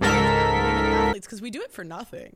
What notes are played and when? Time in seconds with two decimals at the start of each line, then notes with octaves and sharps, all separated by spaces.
0.01 C#2 G#2 A4 A#4 B6